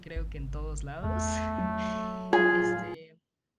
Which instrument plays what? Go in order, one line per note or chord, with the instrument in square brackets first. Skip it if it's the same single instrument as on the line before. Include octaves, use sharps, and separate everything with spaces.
[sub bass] G#1
[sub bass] E2 [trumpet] A3
[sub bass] F#3
[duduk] F4 [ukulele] G#4